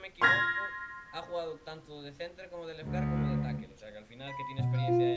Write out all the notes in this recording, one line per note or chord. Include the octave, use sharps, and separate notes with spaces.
C6 F6 G#6 A#6
D2
B5
B2
F5
F4